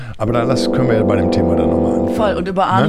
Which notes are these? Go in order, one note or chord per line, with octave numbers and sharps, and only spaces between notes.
F2 G3 A#3 B3 E4 C5